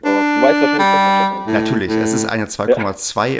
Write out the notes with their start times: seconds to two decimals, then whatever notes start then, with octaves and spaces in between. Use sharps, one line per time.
0.05 D4
0.79 G3
1.47 A2
1.89 A2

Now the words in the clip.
Aber du weißt wahrscheinlich besser, Stefan. Natürlich, es ist eine 2,2 ja.